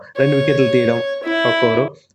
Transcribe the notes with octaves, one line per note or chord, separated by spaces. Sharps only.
C#5
E4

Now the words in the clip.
రెండు వికెట్లు తీయడం ఒక్కొక్కరు.